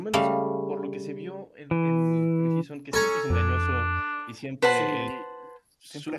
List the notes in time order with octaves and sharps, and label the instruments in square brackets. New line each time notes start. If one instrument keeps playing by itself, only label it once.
[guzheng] C#3 G3 A3 F5
[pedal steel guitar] E3
[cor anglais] C#4 [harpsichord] A4 G#5 A#5
[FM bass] F2 [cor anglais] D4
[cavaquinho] B4 C5 F#5 A5